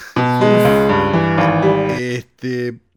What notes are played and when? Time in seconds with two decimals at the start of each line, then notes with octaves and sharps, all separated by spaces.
0.16 B2
0.41 G#3
0.65 C#2
0.89 G2
1.13 E3
1.38 G#1
1.62 G3